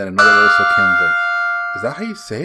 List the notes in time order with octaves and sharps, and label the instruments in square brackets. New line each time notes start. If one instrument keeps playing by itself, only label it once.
[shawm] F5 [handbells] D6 E6 F#6